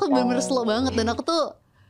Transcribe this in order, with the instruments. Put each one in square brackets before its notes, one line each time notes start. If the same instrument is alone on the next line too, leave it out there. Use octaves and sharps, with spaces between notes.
[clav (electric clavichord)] B2 D#5 [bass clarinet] F#3
[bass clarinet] F2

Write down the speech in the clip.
Aku bener-bener slow banget. Dan aku tuh